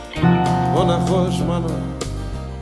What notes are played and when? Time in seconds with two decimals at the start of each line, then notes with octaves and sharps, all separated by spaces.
0.22 C3 F3 F#4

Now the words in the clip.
μοναχός μάνα